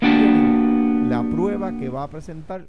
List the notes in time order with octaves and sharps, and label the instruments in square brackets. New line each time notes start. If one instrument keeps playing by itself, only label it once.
[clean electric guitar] A#3 B3 D4 F#4 G4 A5